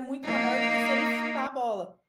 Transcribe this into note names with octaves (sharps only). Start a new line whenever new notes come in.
A#3 D#4